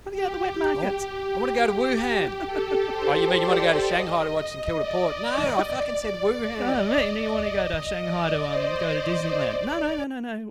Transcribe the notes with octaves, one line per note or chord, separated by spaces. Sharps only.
G4
G4
A4
C5
D5
D#5
D5
D#5
D5
D#5
D5
C5
D#5
D5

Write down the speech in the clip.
I want to go to the wet markets. I want to go to Wuhan. oh, you mean you want to go to Shanghai to watch St Kilda Port? No, I fucking said Wuhan. Oh, mate, and you want to go to Shanghai to um go to Disneyland? No, no, no, no, no.